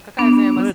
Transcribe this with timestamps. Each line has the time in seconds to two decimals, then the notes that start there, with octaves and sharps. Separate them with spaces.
0.19 B3 D4